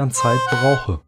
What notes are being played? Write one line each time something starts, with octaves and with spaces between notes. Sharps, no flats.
C5
F#5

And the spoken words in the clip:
an Zeit brauche,